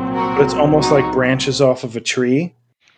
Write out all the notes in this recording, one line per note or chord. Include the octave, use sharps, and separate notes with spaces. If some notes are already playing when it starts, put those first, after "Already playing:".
Already playing: C2 A#2 F#3 C4
F#4 A#4
D#4 F#4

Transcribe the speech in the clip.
but it's almost like branches off of a tree.